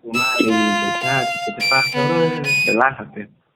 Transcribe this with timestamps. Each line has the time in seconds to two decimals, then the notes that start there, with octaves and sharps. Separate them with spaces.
0.14 E6
0.50 F4
1.03 F5
1.60 D7
1.95 B3
2.45 D#7